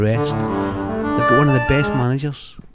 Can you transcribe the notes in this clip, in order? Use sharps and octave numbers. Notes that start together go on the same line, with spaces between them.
D3
A2
G2
G2
A3
D4
D5
A5
F6
G#3